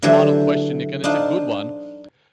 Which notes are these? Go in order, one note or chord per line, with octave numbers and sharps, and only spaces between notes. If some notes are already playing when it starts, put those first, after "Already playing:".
D3 E3 F#3 A3 G4 C5
D4 D#4 F4 C5